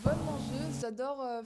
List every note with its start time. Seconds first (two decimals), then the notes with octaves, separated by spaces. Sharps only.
0.05 D2 C#3 G#3
0.29 A3
0.52 A#3